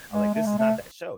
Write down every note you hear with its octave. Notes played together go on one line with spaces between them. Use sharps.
G#3
A3
G#3
A3